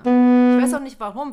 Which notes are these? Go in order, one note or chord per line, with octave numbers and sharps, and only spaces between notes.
B3